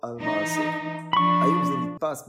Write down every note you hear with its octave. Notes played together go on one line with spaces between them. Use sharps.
E3 D#4
F3 D4 B5 C#6